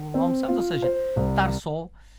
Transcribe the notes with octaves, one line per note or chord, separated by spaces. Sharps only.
C4
F4
C5
C2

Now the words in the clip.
almoçamos. Ou seja, estar só